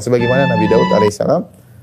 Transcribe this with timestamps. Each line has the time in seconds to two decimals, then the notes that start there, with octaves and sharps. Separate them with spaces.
0.19 F3 A5
0.68 F#3 E4 B5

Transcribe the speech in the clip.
Sebagaimana Nabi Daud alaihissalam